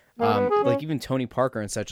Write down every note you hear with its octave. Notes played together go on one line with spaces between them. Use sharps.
A#3
B3
G#4
C#4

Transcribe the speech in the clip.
Um, like even Tony Parker and such.